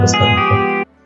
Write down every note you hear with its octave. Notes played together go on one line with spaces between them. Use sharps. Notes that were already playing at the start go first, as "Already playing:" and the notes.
Already playing: F3 G#3 B3
G#4
G4